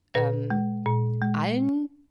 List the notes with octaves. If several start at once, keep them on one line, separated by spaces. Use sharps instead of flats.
A#2 B4
G#3
A#2
G#3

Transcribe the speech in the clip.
ähm, allen